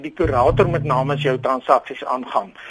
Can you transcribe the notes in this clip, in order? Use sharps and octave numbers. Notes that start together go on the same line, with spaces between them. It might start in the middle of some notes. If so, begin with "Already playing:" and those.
A2 C3
A#2 D3